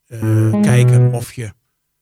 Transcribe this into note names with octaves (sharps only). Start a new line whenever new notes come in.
A2
G#3
B2